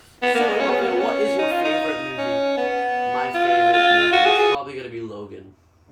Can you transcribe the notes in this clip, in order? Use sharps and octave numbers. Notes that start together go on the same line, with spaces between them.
B3
A#3
G#3
C#4
B3
A#3
B3
C#4
D#4
F4
D#4
C#4
B3
F4
F4
F#4
G#4
G#4